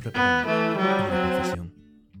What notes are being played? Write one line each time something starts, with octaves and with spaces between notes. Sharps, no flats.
B3
E3 A3
F#3 G3
F#3 C4